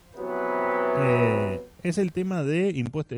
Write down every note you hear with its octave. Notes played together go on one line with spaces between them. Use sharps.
C3 E3 F#3 B3 C4 B4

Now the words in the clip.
Eh, es el tema de impuestos.